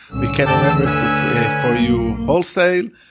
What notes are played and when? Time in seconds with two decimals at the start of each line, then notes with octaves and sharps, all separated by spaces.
0.12 C2 A2 D3 C#4 E6
0.46 D2 G2 E3 D5 G5 A5
0.86 A3 C#4 B4 G#5
1.69 B1 G2 A#3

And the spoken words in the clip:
we can remember it uh, for you wholesale